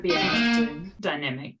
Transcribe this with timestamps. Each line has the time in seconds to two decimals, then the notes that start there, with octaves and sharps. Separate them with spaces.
0.10 D#4
0.16 G4
0.22 F#3
0.27 D#4
0.33 A#3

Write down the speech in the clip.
be an interesting dynamic